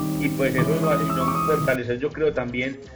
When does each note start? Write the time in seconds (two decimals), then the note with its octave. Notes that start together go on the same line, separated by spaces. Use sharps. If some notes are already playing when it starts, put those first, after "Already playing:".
Already playing: D#3 G3 C4 D#4 D6
0.58 E3 G#3 C#4 D6
0.83 D#6
1.10 E6
1.21 C#6
1.28 D6
1.35 D#6
1.61 E3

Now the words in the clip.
y pues eso no hace sino fortalecer, yo creo también,